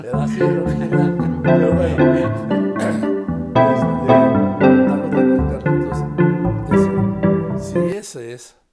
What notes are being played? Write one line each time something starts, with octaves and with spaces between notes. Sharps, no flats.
D2
D3 F3
D2
D3 F3
E2
D3 F3 C4 E4
E2
D3 F3 C4 E4
A2
G3 D4
A2
G3 D4
E2
B2 A3 C4 E4
E2
B2 A3 C4 E4
G2
D3 G3 C4
G2
D3 G3 C4
D2
D3 F3
D2
D3 F3
A1
G2 E3 G3
A1
G2 E3 G3
C2
F3